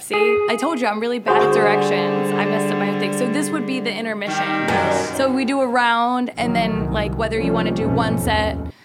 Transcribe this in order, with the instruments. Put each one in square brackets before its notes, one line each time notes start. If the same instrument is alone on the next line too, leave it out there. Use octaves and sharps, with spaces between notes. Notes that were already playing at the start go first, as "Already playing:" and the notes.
[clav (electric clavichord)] G#4
[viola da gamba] D3 G3 [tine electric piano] F#4 G#4 C5
[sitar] D#3 G3
[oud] F#2
[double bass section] A#1 D#3 F#3
C2
C3 D#3 F3 G3 A#3 C#4
B1 F2 G#2 B2 A3 C#4
D#2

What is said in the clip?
See, I told you I'm really bad at directions. I messed up my own thing. So this would be the intermission. Yes. Okay. So we do a round, and then like whether you want to do one set,